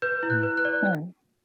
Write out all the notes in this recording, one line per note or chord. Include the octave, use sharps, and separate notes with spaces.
B4 G6
E4
F#6
B4
F#6
D5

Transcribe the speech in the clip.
Mm.